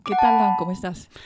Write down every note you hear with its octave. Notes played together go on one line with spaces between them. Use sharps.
D6
F#5
A5
B5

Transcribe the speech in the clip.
¿Qué tal, Dan? ¿Cómo estás?